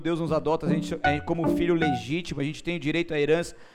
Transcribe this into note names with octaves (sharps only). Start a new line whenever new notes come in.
F2
F3 G#3 D4
F2 F#5
F3 G#3 D4
F2 F#5